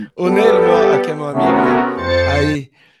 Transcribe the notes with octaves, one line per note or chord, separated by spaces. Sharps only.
G3 B3 G4 A4
C3 A3 B3 C#4 F#4 A#4
F2 C5 A6 C#7